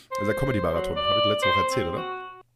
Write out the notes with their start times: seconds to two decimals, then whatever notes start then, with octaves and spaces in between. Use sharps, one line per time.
0.12 C5
0.75 F#3
0.96 D5
1.43 C5
1.71 C4
1.96 F#4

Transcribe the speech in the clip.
Also der Comedy-Marathon. Habe ich letzte Woche erzählt, oder?